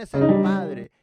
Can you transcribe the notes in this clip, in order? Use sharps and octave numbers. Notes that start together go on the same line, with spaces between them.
C#3
D#4
G3